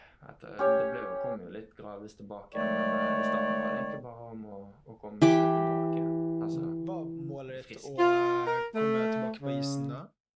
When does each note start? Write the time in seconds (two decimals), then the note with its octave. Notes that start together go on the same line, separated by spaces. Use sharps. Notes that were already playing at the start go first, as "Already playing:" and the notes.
0.59 C#4 G4 C#5
2.54 D#3 G#3 A3 C#5 D5
5.22 E3 G4 D6
7.99 F4
8.46 A#4
8.74 A3
9.41 C#3